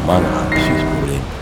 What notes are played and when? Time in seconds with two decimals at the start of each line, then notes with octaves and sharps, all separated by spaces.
0.12 G#1 G#2 D#3 F#3
0.52 F#2 D#3 G3 B3 D#4 A#6 C7